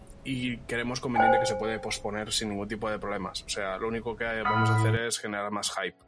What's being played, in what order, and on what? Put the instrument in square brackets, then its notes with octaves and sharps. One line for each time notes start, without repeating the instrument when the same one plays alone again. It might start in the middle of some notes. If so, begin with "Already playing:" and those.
[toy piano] C5 G5 G#5
[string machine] A2 [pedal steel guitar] F#5 D#6 F6 [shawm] B5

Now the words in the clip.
y creemos conveniente que se puede posponer sin ningún tipo de problemas. O sea, lo único que vamos a hacer es generar más hype.